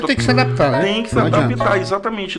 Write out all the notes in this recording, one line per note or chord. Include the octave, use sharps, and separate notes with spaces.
A#2
B2 G#4
C#5 E5 A#5
B2
A#2 G4
C#5 E5 G#5 C#6